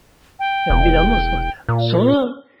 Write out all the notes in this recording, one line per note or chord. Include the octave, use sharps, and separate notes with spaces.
G5
E1
A#2